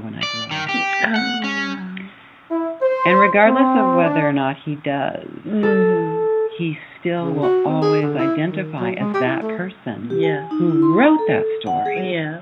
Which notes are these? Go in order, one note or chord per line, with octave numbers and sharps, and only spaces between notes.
D5
D#3
G4
F#5
C#4
E4
C5
C4
D4
A4
C#3
F#4
C4
G#4
D3
E4
D#3
F#3
G#3
G4
E4
A3
G4
G#5
D#4
E4
C6
A#5
A4
F#5
G#4
F#3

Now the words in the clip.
when I grow up. Oh, wow. And regardless of whether or not he does, hmm he still will always identify as that person Yes. who wrote that story, Yes.